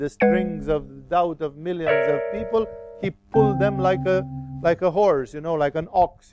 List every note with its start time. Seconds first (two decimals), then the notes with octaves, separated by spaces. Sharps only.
0.20 G#3 B4 F#5 G#6 C7 C#7
1.87 A#4 C#5 D5 E5
3.34 D2 C#3 C4 G5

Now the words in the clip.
the strings of doubt of millions of people, he pulled them like a, like a horse, you know, like an ox.